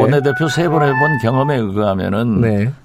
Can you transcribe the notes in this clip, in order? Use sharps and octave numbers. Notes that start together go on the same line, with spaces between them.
F#5
D3
A5
A5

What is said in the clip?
원내대표 세 번 해본 경험에 의하면은 네.